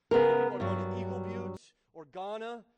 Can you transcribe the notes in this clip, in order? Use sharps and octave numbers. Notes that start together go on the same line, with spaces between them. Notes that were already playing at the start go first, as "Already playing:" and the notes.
C#3 B3 G#4 A#4
G2 F#3